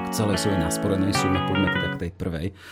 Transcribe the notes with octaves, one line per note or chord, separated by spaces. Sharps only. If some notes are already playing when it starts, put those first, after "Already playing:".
Already playing: F#3 A#3 C#4 F#4
E3 A3 C#4
C#3 F#3 B3 G4
G#4
A#4
A#4
B4